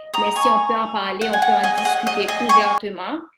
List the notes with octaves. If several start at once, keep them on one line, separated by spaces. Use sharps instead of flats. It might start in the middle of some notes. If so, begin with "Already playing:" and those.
Already playing: D#5
A#5 D#6
G#5 C#6
F#5
G#5
F#5
D#5 G#5
D#5
F#5
D#5
D#5 G#5
G#5 C#6